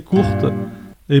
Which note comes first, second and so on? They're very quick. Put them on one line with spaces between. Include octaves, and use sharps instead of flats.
G3 A#2 G2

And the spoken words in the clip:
courte, et